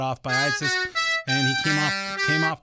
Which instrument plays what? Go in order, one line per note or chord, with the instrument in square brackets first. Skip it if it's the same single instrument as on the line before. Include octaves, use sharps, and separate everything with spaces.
[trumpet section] G#4
F#4
E5
G5
G3
G4